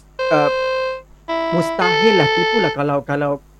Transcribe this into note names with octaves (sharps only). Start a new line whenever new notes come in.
C5
E4
A4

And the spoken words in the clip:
uh, mustahil lah tipu lah kalau kalau